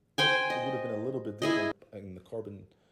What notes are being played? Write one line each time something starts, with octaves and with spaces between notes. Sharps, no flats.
C5 G5 G#5
D#5
E4 G#4 D#5